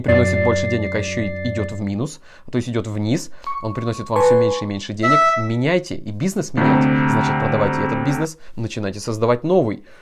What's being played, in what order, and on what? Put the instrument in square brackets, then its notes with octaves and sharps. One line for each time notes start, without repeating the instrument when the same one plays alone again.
[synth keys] F#2 D5 A6 C7
[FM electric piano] C#6
B4 G#5 A5 C6 C#6
[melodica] E5
[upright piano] D2 C3